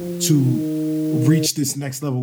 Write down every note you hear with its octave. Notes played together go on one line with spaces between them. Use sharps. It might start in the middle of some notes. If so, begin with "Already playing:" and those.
Already playing: F3
D#3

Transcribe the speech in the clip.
to reach this next level.